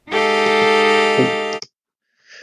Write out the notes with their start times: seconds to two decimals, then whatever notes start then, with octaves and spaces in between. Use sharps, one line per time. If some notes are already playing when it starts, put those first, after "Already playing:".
0.11 G#3 D#4 G4 A4 D#5 F5